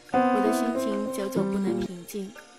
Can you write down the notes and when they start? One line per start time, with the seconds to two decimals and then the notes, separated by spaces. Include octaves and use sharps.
0.14 B3 C4
0.44 E4
0.75 C4
1.06 C4
1.36 G3
1.67 A#2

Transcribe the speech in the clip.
我的心情久久不能平静。